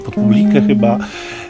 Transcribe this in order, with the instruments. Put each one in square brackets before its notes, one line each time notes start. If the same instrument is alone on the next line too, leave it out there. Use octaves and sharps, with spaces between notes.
[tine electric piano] G#3